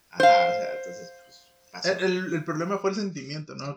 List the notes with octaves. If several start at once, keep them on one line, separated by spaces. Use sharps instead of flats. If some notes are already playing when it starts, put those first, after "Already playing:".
C5 F5